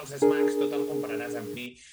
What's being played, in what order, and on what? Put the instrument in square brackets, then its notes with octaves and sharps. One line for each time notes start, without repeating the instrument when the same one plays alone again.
[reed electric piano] D4 G#4 A#4